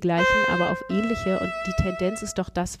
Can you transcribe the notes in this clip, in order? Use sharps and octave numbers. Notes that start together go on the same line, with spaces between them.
C5
E5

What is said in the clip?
gleichen, aber auf ähnliche. Und die Tendenz ist doch das,